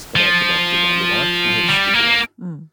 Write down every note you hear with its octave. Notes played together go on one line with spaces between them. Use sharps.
F3
G3
A#3